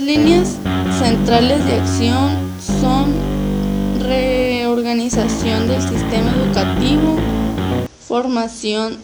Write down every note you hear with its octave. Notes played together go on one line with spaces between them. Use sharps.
A2
G1 G2
F#2
F#2
G1 G2
E2
F#2
G1 G2
A1 A2
F#2
F#2
A1 A2
G1 G2
F#2
G1 G2
F#2
G1 G2
A1 A2
F#2
B2